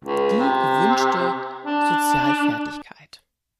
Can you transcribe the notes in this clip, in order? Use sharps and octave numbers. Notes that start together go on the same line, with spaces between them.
C#2
C3
D4